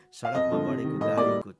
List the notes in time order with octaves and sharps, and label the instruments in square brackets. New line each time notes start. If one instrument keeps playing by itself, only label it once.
[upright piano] F5
F2 D#5
D3 F3 A3
C3
D#3 G3
A2 D#5
G3 A#3 D5